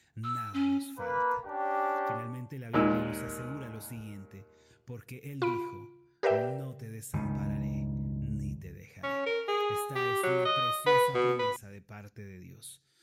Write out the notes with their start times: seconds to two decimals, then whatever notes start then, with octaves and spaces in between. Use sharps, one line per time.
0.24 E6
0.54 C#4
0.98 A#3 B4
1.46 C#4 D4 G4
2.74 D#2 A#2 G#3 E6
5.42 F4 B5 D7
6.23 G4 A#4 B4 D5 E5 G5
7.13 C#2 G2 D#3
9.03 C#4
9.26 A#4
9.48 G#4
9.96 G4
10.23 F#3
10.45 D#5
10.86 B4
11.15 B2
11.39 B4